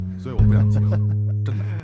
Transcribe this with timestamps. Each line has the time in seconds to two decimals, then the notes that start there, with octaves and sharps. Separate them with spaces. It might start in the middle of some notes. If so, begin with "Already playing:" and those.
Already playing: F#2
0.39 G#2